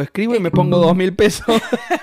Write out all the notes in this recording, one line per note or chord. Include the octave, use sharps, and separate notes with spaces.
D3 F#3
F#3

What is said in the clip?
Escribo y me pongo dos mil pesos